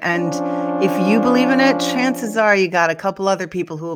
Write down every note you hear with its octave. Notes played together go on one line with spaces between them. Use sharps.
F3 C#4 D4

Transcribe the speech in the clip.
And if you believe in it, chances are you got a couple other people who will